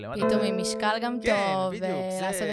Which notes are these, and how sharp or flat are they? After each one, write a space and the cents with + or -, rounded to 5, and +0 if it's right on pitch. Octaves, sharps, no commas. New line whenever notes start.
A3 +0 C5 -40